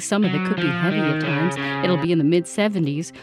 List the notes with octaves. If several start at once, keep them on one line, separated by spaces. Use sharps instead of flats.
F#3
F3
D#3
C#3
C#3